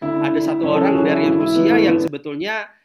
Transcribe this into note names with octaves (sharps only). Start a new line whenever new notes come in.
D2 D3 E4
D2 D3
F#2 C#3 E3 C#4
A4
G#4
F#2 C#3 E3 F#4
E4
G#2 E3 E4
E4
G#2 E3 B3
A3
D3 B3